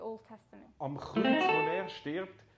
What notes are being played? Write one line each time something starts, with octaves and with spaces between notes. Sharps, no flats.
A3
C4
D#4
F#4
A4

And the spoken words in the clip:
Old Testament. Am Kreuz, wo er stirbt,